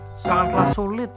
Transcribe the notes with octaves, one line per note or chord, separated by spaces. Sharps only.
D2 F5
C#3 E3 G3 B3